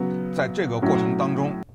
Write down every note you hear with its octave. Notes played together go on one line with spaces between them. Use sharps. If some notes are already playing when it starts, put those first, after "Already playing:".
Already playing: C#3 F#3 B3
A2 F#3 C#4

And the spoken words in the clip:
在这个过程当中，